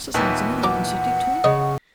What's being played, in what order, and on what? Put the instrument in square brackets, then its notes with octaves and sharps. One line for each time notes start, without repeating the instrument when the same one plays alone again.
[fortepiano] D#2 [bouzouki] A#2 E3 B3
[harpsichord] F#3 A#5 D6 [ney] F#5
[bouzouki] C#3 [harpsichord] C#5 D#5